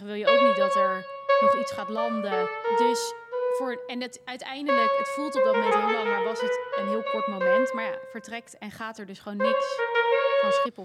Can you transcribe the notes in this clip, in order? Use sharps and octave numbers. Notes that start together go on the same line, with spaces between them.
C#5
C#5
C#5
D5
A4
A#4
B4
C#5
C5
A#4
A4
G#4
A4
A#4
B4
C#5
C#5
C5
C5
C#5
A#4
A#4
C#5